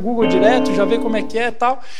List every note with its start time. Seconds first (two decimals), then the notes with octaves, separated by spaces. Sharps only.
0.22 C4 D4 A4 C#5 D#5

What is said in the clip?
Google direto, já vê como é que é, tal.